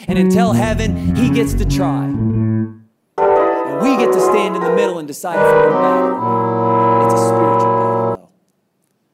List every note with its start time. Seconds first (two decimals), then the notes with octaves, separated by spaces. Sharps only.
0.09 F#3
0.47 A#2
0.63 E1
0.84 F2
1.04 F2
1.22 C#3
1.46 F#1
1.67 C#3
2.14 A2
2.30 A2
3.18 G3 A4 B4 F#5
3.35 D#4 E4 B4 D#5
3.80 C4
3.97 F#3 B3 B4 C6
4.18 G#3 E4 C6
4.61 A#4 B4 G5 A#5
5.32 D#3 G3 G#3 D#4 B4
5.67 F#3 C4 D#4 G4
6.17 A#2 F#3 E4